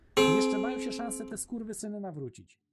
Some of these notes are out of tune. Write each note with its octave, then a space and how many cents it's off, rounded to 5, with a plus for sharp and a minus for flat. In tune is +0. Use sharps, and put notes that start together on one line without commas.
C4 +0 G#4 +45